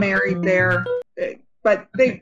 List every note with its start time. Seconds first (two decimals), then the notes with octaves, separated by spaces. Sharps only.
0.16 B4
0.29 F3
0.43 E4
0.59 A#2
0.74 F6
0.86 B4